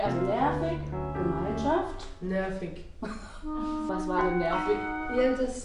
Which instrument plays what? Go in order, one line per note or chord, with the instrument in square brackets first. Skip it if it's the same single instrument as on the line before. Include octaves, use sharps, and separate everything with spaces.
[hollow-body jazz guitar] C3 [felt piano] A#3 [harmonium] F4 E5 F5
[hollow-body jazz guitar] D2 [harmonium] B4
[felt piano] F#3 [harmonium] C#4 E5
[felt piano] F#2 G4
[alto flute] D#4
[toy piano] F4 F#4 G5 [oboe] F#5
[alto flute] D#4 [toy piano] A#5 C#6 E6
[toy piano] C5 D#6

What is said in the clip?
also nervig, Gemeinschaft. Nervig. Was war denn nervig? Ja, das,